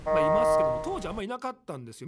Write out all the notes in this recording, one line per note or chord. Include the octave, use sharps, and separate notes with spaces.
D#3